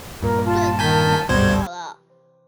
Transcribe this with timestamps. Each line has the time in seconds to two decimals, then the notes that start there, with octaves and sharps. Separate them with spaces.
0.22 G2 A#2 A#4
0.46 F4 A5
0.79 D#3 G#5 G6 B6
1.29 D1 G#1 G2 B2 G3 C5 G#6